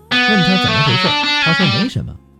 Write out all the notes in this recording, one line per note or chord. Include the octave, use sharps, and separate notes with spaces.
B3
A3
F#3
D4
D4
C#4
G3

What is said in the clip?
问他怎么回事，他说没什么。